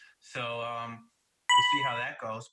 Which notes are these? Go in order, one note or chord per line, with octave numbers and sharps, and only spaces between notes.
B5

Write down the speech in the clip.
so um, we'll see how that goes.